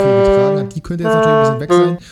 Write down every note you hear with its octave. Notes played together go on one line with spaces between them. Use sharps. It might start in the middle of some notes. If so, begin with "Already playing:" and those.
Already playing: G3
A3
F3